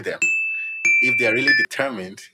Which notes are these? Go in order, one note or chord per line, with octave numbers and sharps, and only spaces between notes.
E7
D7
A6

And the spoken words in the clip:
them. If they are really determined,